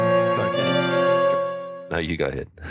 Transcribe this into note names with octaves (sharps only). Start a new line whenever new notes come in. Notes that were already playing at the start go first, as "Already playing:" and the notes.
Already playing: A#2 F3 C#5
C3 F3 D5
C#5